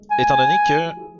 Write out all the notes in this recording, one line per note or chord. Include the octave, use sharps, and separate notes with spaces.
G#5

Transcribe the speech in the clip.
étant donné que,